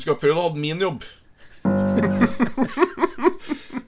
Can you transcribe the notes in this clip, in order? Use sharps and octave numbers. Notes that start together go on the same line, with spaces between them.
G1